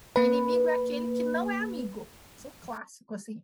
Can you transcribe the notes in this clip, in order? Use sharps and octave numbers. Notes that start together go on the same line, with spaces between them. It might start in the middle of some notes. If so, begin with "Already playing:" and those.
A#3 B4